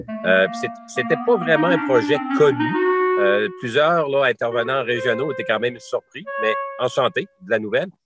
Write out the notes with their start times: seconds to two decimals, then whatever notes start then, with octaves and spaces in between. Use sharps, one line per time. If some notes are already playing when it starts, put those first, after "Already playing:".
0.08 A3
0.23 A3
0.38 A#3
0.96 A#3
1.11 B3
1.26 B3
1.41 A#3
1.55 D#4
1.66 C#4
1.76 D4
1.95 D4
2.14 C4
2.30 C#4
2.44 D4
2.59 D#4
2.74 F#4
4.51 F#4
4.66 A4
4.94 C5
6.27 C#5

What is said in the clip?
Euh, Ce n'était pas vraiment un projet connu. Euh, plusieurs intervenants régionaux étaient quand même surpris, mais enchantés de la nouvelle,